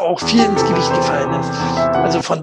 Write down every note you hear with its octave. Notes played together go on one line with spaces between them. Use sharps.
E2
G4
C3 E3 A4
B4
E2 C5
C3 E3
E2
E5
C3 E3 F#5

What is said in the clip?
auch viel ins Gewicht gefallen ist. Also von